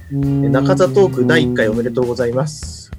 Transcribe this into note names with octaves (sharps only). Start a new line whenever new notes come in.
C#3
C3
B2
A#2